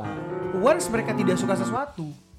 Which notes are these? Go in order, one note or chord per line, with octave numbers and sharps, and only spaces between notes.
D#3
F3
F#3
F#3
F3
F3
F3
C#3
B2
A#2
A#2
A#2